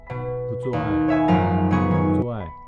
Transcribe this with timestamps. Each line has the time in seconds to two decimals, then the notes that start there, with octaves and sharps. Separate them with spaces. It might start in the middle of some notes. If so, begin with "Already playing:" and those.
0.10 B2
0.73 D#2
1.08 C#5 E5 G#5
1.28 G#1 F#2 F3 A#4 A#5 A6
1.71 A#2 C#3 B3 G#4 C#6
1.91 D#3 C#5